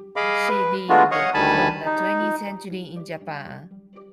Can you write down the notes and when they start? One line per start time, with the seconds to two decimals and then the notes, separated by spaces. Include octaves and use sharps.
0.16 G#4 D#5 F5 B5 D6
0.49 B4
0.89 G#3 A3 B3 D4 F4 F#4
1.11 C#5 D#5 F5 F#5 C#6 D#6
1.34 D2 D#3 G3 G#5 A5 B5
1.85 D#4